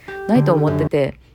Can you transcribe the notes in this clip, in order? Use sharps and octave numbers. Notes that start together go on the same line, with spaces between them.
G4
D3
F#2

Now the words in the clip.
ないと思ってて